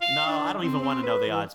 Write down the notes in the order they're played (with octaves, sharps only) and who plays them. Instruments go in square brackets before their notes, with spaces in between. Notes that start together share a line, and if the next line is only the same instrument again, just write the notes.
[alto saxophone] F5
D4
C4
C4
B4
E3